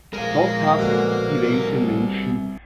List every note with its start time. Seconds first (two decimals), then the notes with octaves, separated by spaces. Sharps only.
0.14 A#2 F3 G#3 A#4 F5
0.79 B2 D3
1.45 G3 C4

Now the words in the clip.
Gott hat die Welt den Menschen